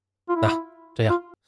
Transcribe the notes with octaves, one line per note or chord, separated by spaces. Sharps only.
F4
E4
F4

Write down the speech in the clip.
那这样，